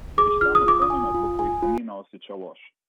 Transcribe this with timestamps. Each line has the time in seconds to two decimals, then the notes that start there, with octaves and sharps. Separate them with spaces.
0.18 G#4 D6
0.41 F4 F6
0.55 D#6
0.66 F4 D6
0.82 D#6
0.90 G#5
1.14 F4
1.39 G#5
1.63 F4